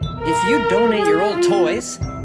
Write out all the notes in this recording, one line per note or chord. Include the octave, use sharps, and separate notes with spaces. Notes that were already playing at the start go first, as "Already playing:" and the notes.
A#4
G#4
F4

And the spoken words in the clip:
if you donate your old toys,